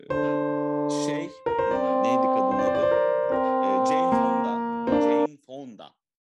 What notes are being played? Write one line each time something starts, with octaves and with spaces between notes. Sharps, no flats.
D3 C5
A#4
C5
C4 D5
C5
D5
C5
D5
C5
A#4
C4 A#4
A#3
C4
A#3 D4